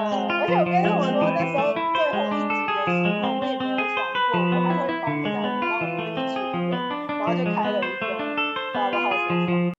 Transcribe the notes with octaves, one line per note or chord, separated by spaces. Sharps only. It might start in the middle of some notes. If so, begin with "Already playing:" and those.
Already playing: G#3
C4
F4
F3
F3
G#3
C4
E3
E3
A3
E4
C5
G#3
D4
A4
G#4
F3
G#3
C4
C4
C4
G#4
C5
B4
F3
B3
E4
E4
D3
G#3
B3
F4
E3
A3
C4
G#4
F3
B3
D4
D4
F3
G#3
B3
C5
A3
D4
A4
C5
B3
F4
G#4
F3
F3